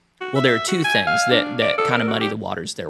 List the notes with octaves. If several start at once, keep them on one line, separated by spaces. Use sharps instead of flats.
F#4
E5
F#4
G#5
F5
D4
D5
A4
A#4
F#4
G4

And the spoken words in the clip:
well, there are two things that, that kind of muddy the waters there.